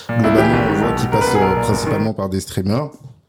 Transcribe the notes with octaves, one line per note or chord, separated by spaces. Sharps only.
A#2
C#2 E4
C#3 E3 G4
G#1
G#2 D#3
B1
B2
C#2 A#4
B4
B2
G#4
B1 A#4
A#2
G1
D#3